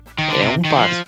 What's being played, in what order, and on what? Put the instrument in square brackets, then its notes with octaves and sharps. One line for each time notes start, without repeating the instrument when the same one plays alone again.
[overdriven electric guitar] D#3
D3
C3
D#3
F3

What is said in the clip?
É um passo.